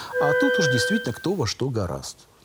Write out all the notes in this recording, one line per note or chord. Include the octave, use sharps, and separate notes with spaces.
B4 G6